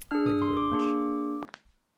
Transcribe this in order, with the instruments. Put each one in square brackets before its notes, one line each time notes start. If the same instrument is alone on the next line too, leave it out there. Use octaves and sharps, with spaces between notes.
[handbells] D4 G#4 F6
D#6
C6
D6
A#3 D4 G#4